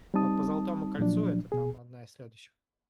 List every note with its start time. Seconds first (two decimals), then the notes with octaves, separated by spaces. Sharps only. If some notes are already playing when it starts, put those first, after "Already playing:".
0.14 G3 C4 D#4 A5 D#6
0.99 A#2 F3 F#3 D4
1.52 B2 G#4